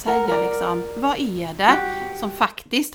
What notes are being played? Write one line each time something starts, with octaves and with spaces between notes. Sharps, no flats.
A#4 F#5
A#4 D5
F#4 G4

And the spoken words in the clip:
säga liksom, vad är det som faktiskt